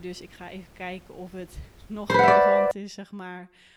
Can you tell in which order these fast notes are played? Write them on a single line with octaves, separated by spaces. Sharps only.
C5 B4 F#5 E5 D5